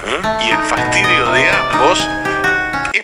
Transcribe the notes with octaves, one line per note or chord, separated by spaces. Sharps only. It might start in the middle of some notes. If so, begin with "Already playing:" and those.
A3
D#4
B2
D#5
C3
D5
D#4
G#5
G4
F#4
C#4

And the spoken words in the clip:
y el fastidio de ambos, es